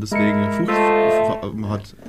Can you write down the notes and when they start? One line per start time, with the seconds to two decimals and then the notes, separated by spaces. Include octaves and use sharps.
0.12 G#3 E4 A#4 C#7
0.68 A3 F4 C5 D#5 E5